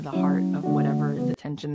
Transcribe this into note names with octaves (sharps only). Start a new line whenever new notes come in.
F#3 C#4 E4
D3 A3 D4 F#4
C#3 E3 G3 B3